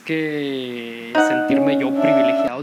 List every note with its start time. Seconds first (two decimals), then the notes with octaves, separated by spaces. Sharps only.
1.15 D#4 F#5
1.50 C#4
1.97 D4 E5